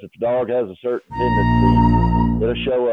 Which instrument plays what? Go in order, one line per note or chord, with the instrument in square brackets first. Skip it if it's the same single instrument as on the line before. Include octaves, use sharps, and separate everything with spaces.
[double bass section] A#1 [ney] A#5